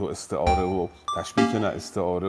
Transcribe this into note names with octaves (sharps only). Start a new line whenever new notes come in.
D2 G5
D6
A#3 C#4 G4